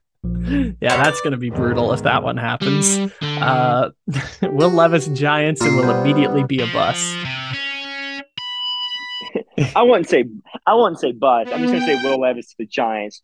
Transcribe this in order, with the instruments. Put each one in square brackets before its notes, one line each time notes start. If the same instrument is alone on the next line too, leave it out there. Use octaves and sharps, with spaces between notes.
[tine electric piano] A#1 F3
[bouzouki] C3 G3 C#4 [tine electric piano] C#5 F#5 B5
[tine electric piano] B4 [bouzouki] D5
[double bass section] E2 G#2 B2 D#3 G#3
[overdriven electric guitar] G3
D3
[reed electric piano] G4
[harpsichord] F#4
[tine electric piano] A#2 C7 [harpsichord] A#3 F4 A4
[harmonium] G3 B3 [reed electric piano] B4 [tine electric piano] C5
[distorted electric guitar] F3
C3
C#4
B5
[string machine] B3
G5